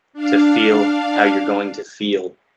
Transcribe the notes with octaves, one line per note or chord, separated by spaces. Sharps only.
D4 F5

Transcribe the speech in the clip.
to feel how you're going to feel